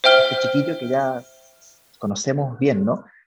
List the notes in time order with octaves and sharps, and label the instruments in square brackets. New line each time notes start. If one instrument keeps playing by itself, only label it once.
[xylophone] C5 E5 G5 F6 G7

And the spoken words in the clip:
este chiquillo que ya conocemos bien, ¿no?